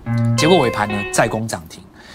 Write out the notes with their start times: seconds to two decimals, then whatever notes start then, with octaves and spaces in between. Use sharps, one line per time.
0.06 A#2
0.38 C5
0.90 F#4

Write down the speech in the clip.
结果尾盘呢再攻涨停，